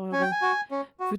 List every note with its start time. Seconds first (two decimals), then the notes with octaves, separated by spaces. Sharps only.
0.12 C#4 G#5
0.22 G5
0.32 G#5
0.42 F#4
0.71 C#4
1.00 F#4